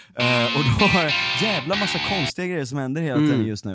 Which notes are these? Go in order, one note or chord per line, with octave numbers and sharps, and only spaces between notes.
A#2
G3
G3 F4
D2